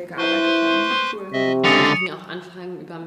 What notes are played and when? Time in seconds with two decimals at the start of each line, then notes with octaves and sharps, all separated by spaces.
0.18 E4 B4 C5 C6 C#6
1.33 C3 D#5 E5
1.64 C#2 D3 G#5 D#6 A6 C#7 F7